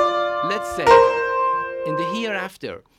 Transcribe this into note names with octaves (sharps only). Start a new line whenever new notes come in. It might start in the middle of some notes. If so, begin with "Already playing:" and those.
Already playing: F4 D5
A#4
C5